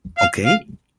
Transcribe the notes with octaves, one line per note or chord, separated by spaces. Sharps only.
F5
F5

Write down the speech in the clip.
¿ok?